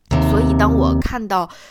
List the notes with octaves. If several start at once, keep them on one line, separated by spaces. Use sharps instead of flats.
D#2 C3